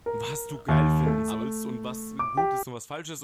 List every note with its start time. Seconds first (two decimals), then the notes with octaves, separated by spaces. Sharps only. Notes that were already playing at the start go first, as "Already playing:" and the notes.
0.06 A#4
0.68 D#2
1.06 A3
2.19 D6
2.37 G4